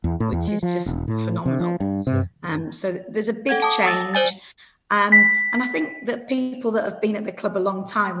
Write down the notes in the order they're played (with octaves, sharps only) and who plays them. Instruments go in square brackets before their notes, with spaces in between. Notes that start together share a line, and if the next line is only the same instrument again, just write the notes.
[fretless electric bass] E2
A2
E2
G#3
F3
E1
A2
C3
F3
G2
C3
[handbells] A4 F#5 G5 G#6
A5 D6 D#6
D#6 E6 A6 A#6
C5 D5 G#5 A6
[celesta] B6